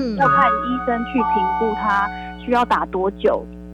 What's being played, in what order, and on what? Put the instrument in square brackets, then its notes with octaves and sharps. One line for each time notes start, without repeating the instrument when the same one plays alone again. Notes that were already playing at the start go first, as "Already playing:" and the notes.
[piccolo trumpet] C#5 [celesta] D#6 F#6
[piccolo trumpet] F#5
[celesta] A5 D6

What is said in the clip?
要看医生去评估他需要打多久。